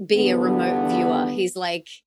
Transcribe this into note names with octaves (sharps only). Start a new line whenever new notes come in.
E2 G2 D3 B3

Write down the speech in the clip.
be a remote viewer. He's like